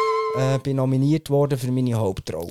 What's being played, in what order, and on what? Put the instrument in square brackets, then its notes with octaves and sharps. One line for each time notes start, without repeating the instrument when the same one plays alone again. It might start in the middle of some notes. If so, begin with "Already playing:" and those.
Already playing: [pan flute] A4 [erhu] C6